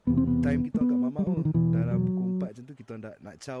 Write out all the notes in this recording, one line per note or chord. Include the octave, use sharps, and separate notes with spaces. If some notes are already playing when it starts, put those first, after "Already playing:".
E1 E2 C3 B3
C4
B3
A3
B3
G3
F#3
E3
D#3
E1 E2 B2 E3
F#3